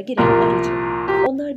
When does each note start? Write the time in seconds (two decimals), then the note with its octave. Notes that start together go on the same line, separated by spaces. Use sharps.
0.17 C2 A#2 F3 A#4
1.08 G4